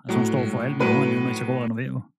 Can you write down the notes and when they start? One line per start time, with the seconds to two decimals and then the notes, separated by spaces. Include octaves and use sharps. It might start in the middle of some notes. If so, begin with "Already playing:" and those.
0.09 A2 F#3
0.79 A2 F#3 B4